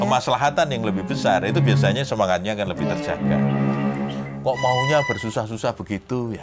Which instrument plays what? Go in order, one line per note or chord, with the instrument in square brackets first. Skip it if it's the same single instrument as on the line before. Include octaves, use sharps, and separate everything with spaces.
[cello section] F#3 G#3
C3
G#2 C#3 A#3 C#4
[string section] D3
C#2
B5